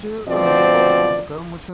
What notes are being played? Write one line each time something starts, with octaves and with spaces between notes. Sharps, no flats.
D2 B2 F3 C4 F#4 D5